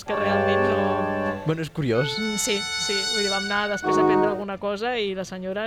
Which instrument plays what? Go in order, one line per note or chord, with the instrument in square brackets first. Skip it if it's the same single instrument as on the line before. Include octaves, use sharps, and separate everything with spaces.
[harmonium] G2 G#3 C#5 D5 G5 A5
[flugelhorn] A4 [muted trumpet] F#5
[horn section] G#2 D#3 F#4 [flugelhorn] D#4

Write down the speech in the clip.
és que realment no... Bueno, és curiós. Mm, Sí, sí, vull dir, vam anar després a aprendre alguna cosa i la senyora